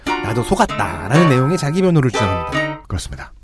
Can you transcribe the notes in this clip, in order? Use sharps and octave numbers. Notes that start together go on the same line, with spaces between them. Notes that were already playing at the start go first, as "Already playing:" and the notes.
D4 F4 F#4 A#5
D3 G#3 A3
D3 G3 D4 D#4 F#4 C#5
C3 F#3
G4 A4 B4 D#5
D3 D#4 A#5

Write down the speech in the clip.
나도 속았다라는 내용의 자기 변호를 주장합니다. 그렇습니다.